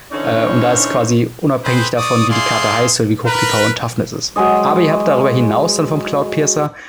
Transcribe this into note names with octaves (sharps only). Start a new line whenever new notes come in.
D3 E3 C#4 D#4 C5 C#5
C4 G#4 B4 C5
D5 C#6 D#6
E4 G#4 D5 F5 C6
A#4 B4
F#3 G#3 G#4 D#5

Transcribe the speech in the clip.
Äh, und da ist quasi unabhängig davon, wie die Karte heißt oder wie hoch die Power und Toughness ist. Aber ihr habt darüber hinaus dann vom Cloud Piercer